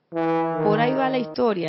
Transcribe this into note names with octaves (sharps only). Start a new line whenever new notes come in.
E3
D#3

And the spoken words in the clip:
por ahí va la historia.